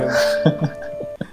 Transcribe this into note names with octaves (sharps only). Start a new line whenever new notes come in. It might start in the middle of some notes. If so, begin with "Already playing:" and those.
Already playing: A3 D5 E5
D5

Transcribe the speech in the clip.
Mesmo.